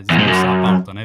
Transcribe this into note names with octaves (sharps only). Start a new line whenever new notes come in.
E2
G#2
F#2